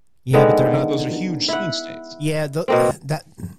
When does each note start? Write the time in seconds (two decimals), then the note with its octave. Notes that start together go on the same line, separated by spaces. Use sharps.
0.33 D3 D#3 G#3 B3
1.49 E4 F#5
2.68 B2 A#3 C4